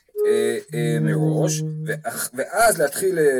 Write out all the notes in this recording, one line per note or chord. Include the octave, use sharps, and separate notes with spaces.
G#4
D#3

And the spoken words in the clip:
אה, אה, מראש, ואז להתחיל אה,